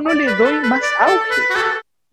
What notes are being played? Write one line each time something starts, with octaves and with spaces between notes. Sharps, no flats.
D5
B4
A4
B4
D5
A4
B4
F#4
A4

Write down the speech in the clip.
no le doy más auge?